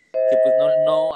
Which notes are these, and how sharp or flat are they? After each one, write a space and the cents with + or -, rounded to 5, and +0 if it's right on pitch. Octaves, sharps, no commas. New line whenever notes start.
C5 +0 D#5 +45